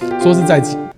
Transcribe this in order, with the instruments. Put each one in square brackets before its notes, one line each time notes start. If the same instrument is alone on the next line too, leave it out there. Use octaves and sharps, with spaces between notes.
[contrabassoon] B2 [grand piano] F4
[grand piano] G4
[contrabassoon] C3 [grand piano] F4
[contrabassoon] C3
[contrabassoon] D3 [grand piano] G4
[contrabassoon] D3